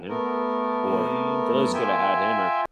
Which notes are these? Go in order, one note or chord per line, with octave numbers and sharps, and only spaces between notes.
A3 B3 A#4
F4 E5 G5 G#5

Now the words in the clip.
him, or Mhm. Phillies could have had him, or